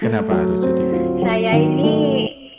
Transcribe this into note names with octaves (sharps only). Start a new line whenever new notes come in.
A3
F#3
C4
F4
F#3
D#3
A3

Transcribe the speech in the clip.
Kenapa harus jadi bingung? Saya ini